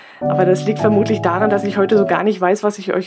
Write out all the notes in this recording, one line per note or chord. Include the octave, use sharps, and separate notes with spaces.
D3 F#3 B3 D5 F#5
A2 E3 G#3 E5 G#5
B2 F#3 A3 C#4 D5 F#5
E3 B3 C#5 E5